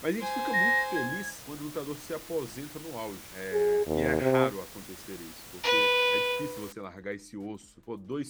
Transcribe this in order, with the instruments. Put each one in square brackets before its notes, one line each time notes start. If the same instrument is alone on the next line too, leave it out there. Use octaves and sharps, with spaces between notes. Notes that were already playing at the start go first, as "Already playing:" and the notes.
[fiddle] C5 G#5
[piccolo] A#6
G#6
[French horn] G#4
D#2
C3
[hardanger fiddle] B4